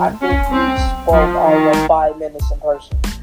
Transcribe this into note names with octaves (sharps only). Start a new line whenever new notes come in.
C#4
C4
F3
D#3